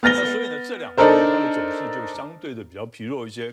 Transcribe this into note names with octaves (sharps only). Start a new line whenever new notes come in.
B3 F6 A6 A#6 G7
D4 D#4 A4 A#4 C5